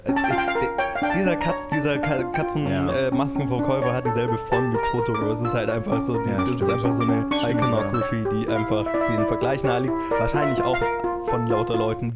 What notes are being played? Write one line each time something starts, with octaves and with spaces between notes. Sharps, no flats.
C#4
A5
G5
F4 F5
G5
F5
A#4
C#5 G5
F5
D4 G5
A5
D4
A#5
C#5
D4 A5
D4
F5
F4
G5
F4
C#4
C#5
C#4
C#4
D4
C#5
A4
A4
G4 A5
A#4
A#5
A#4
D6
D4
F4 E6
C#5
C#4 D6
A#4
C#4 D6
G4
D6
C#4
D6
C#4
D4 C#6
D4
D6
C#5
E6
C#5
G4
E4
F5
E4
E5
E4 D5
E5
E4 D5
G4
G4 C#5
E4
A#4 D5
F4
E5
F4
F5
A#4
F4
A4
F4
F4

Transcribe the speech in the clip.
Äh, dieser Katz, dieser Katzenmaskenverkäufer ja. äh, hat dieselbe Form wie Totoro. Es ist halt einfach so, die, ja, das ist einfach so eine stimmt, Iconography, ja. die einfach den Vergleich naheliegt. Wahrscheinlich auch von lauter Leuten